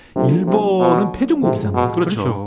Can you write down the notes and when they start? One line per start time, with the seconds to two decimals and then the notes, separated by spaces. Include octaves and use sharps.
0.16 C3 F#3 A#3 D4 F4 A4
0.47 C3
0.80 B2
1.42 A2 C3 F3 G#3
1.75 B2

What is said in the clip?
일본은 패전국이잖아요. 그렇죠.